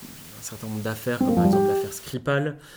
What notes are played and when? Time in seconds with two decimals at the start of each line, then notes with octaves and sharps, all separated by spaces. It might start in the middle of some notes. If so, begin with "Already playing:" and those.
1.21 C4
1.29 A#3
1.37 F3
1.45 G3
1.53 G4